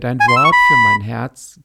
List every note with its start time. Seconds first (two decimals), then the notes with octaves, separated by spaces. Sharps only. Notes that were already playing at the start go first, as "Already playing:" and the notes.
0.20 G#5
0.28 C6
0.36 E6
0.44 C#6
0.52 B5